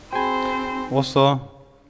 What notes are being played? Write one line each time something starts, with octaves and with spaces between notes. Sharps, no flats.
C4 F#4 G#4 C5 G5 G#5 B5